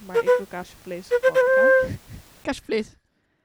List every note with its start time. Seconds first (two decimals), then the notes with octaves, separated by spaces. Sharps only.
0.15 A#4
0.27 B4
1.11 B4
1.23 C5
1.35 C5
1.41 B4
1.47 C5